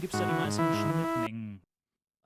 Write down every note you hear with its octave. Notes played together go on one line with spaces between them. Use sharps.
G#2 F#4
E3
G#2
E3 E4
G#2
E3
E4